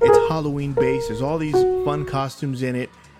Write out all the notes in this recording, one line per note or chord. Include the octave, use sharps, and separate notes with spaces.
A#4
G#4
A#4
A#4
F#4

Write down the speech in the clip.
It's Halloween based. There's all these fun costumes in it.